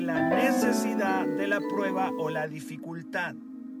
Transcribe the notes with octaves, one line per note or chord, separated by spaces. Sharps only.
E4 G5 A6
G3 B3 D#4 C5 C#5 F#5
A3 C#4 F#4
D4 F#4 A#4 B4
A4 B4 B5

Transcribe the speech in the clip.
la necesidad, de la prueba o la dificultad.